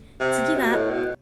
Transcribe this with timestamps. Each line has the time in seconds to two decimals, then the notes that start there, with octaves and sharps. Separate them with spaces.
0.20 C3
0.56 B2
0.74 A2
0.91 B2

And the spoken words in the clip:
次は